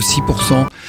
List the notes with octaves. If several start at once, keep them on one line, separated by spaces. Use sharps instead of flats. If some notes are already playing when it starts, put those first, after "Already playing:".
Already playing: G2 B5
A1 A2
B1 B2 D5